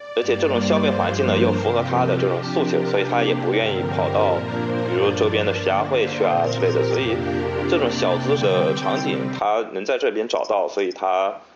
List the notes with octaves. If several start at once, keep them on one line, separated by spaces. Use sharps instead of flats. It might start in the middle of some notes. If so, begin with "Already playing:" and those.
Already playing: D5
G2 G3 A#3
C5
G2 F3 A#3 D4
A#4
C3 F3 C4 G4
F4
C3 F3 D4 G4
A#4
C3 A#3 D4 G4
G4
G2 D3 F3 C4 A#4
G4
A#2 F3 A#3 D4 A#4
C5
G2 F3 A#3 D4 D5
D3 A#3 D4
C5
A#2 F3 C4 A#4
G4
F2 C3 F3 A#3 D4 G4
A#4
C3 A#3 D4 D5
G5
D3 G3 C4
G5
C3 G3 C4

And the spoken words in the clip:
而且这种消费环境呢，又符合他的这种诉求，所以他也不愿意跑到，比如周边的徐家汇去啊之类的。所以这种小资的场景，他能在这边找到，所以他